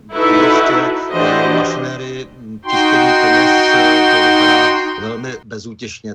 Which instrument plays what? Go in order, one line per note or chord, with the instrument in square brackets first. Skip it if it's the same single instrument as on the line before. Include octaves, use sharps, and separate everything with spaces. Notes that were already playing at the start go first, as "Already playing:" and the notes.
[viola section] D#4 E4 F#4 A4 B4 E5
E3 D4 F#4 G4 C5 D#5
[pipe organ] D#4 F#4 G5 C6